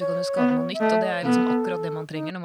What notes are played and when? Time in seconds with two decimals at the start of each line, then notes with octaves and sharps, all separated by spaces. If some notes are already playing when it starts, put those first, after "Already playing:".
Already playing: C#5
0.37 B3
0.74 E5
0.81 A3 D#5
0.91 E5
1.03 D#5
1.13 C#5
1.24 B3 A4
2.11 D#4